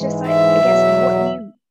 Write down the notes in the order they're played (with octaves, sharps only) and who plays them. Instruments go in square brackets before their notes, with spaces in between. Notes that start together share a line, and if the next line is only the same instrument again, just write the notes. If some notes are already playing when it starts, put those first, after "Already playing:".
Already playing: [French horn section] G#2 E3 G#3
[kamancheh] E5
[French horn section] E2 B2 F#3